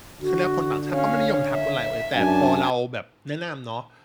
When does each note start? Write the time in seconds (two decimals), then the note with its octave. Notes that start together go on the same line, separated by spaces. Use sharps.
0.21 D3 F#4
0.91 C#4 C#5 F5
1.52 E5
2.16 F#2 D4 G#5 A5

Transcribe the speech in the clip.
เขาเรียกคนต่างชาติก็ไม่นิยมทักบนไลน์ OA แต่พอเราแบบแนะนำเนาะ